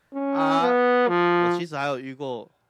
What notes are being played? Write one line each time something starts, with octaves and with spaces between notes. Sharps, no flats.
C#4
B3
F3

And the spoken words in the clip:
啊！我其实还有遇过，